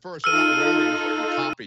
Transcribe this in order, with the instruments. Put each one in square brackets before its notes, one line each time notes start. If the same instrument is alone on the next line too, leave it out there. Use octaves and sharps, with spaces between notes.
[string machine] D#4 F4 A4 [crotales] E6 F6 D#7